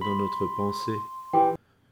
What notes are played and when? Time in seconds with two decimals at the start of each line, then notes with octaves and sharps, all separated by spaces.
0.01 B5 C6
1.33 E3 G4 G5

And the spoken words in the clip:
dans notre pensée.